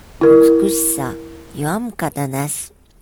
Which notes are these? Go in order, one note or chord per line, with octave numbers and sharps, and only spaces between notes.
E4 A#4